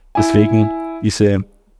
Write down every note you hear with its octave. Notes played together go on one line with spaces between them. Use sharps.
E4 G#5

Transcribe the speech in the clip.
deswegen diese